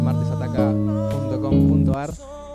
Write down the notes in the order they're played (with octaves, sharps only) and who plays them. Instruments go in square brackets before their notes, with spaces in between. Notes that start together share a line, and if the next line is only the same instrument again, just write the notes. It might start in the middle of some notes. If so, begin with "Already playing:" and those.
Already playing: [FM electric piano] G#2 D#3 A#3
G#2 G#3 D#4 C#5
F2 D#3 G#3 C#4